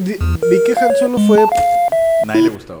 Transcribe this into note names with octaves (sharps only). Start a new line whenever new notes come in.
E2
A#4
F5
C#5
G#3
A5
F5
E5
E4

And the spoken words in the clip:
di- vi que Han Solo fue. Nadie le gustó,